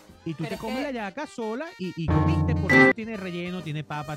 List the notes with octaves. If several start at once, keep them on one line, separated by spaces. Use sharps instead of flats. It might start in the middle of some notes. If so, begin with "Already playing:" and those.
F2 D3 D#3
D3 C4 G4 B6